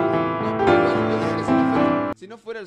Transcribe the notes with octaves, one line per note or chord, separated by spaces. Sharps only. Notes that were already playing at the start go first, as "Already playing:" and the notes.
Already playing: A2 E3 E4 F4 G4
E3
A2
G4
E3 D4 F4
A2
E3
E3 C4 E4
E3 D4